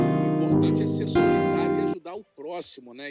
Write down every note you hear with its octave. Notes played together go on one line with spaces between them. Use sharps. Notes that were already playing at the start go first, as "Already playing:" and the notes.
Already playing: C3 D#3 F#3 A#3 D4 D#4 F4
G#2 D#3 G3 B3
F#2 D#3 G3 B3 D#4 F4 G4